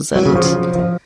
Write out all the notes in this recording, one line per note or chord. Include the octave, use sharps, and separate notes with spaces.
F#3
C#3
F3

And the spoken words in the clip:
sind.